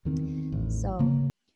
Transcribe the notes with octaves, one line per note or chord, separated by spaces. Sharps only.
E2 D#3 C4
A1
C#3 A#3